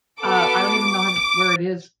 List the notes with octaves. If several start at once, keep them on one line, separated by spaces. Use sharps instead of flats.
B3 F#4 A4 D6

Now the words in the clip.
Uh, I don't even know how where it is.